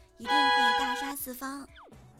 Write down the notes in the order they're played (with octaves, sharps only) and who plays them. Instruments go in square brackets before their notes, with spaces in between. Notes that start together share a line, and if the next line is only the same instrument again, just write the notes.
[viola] B4 G#5